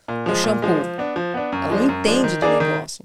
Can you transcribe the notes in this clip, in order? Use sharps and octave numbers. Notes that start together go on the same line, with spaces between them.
A#2
F3 G#3
A#2
F3 G#3
F3
B3 D4
F3
B3 D4
F#2
F3 G#3 D4
F#2
F3 G#3 D4
D#3
A#3 D4 G#4 D5
D#3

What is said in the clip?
um shampoo. Ela não entende do negócio.